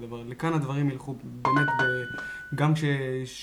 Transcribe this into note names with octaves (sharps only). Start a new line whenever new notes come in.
C6
F#6
A#5
F#6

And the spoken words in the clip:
דבר. לכאן הדברים ילכו באמת, ב, גם כש...